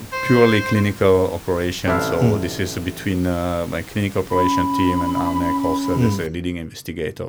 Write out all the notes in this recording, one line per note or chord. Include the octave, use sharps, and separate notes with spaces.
C5
A1 C3 D4 E4 E5 F5
C#4 B5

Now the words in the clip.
purely clinical operation. So Mm. this is between uh, my clinical operation team and Arne Kolstad Mm. as a leading investigator.